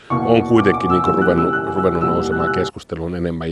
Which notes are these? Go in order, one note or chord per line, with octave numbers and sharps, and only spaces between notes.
E2 B2 A#3 C#6
D6
D6
E6
F#2 E3 G3 A#3 E6
F#6
E6
F#6
E6
E2 B2 G3 A#3 E6
F#6
E6
F#6